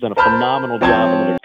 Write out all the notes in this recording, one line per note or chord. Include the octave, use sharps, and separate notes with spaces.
A#4 C5 A5 B5 F6 G6
F3 C4 C#5 A5 G6 G#6